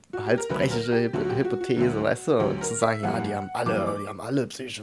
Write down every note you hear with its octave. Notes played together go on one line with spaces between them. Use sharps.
F#4
G4
A#4
D2 D3 F#3 B4
A#4
G4
D2 D3 F#3 F#4
F#4
G4
F#4
F#4
D2 D3 F#3
D2 D3 F#3 G4
A#4
E5
F#2 E3 G3 A#3 F#5
F#2 E3 G3 A#3 D6
D6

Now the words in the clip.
halsbrechische Hypothese, weißt du, und zu sagen, ja, die haben alle, die haben alle psychische